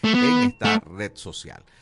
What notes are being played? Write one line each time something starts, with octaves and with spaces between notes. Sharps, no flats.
A3
B3
A3